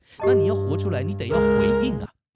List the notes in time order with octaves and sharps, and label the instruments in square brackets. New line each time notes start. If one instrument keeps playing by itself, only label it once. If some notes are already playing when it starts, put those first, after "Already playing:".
[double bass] G2 [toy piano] G4 D#5 A5
[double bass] C#2 G#3 [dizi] A#4